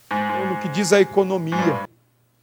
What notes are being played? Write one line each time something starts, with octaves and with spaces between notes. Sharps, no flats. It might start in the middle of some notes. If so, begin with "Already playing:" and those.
G#2
G#2
G#2
G2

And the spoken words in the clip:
ou no que diz a economia.